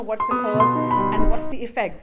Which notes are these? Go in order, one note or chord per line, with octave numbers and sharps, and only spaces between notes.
C6
B3 D#6
B2
C6
D#4
B5
G3
D#4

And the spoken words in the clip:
what's the cause and what's the effect.